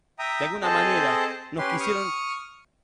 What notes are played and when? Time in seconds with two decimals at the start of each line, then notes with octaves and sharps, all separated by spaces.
0.19 E5 G5 A#5 D#6
0.63 C4 G#4 A4 C5 D#5 A5
1.58 C#4 G4 B4 C6
1.80 C#6 D#6 F6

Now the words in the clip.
De alguna manera nos quisieron